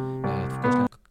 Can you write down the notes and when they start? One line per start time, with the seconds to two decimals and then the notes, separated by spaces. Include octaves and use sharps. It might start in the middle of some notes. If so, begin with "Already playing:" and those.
Already playing: C3
0.24 C2
0.64 B3